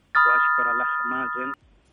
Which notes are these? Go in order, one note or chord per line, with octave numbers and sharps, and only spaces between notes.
B5 D#6 F6 A6